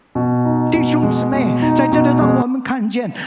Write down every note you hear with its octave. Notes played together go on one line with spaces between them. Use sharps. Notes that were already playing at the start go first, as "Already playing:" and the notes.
B2
D#4
B2
G#3
B2
D#4
B2
G#3